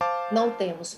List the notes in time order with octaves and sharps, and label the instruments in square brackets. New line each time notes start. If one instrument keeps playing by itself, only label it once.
[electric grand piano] C5 F5 A5 D6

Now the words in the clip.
Não temos.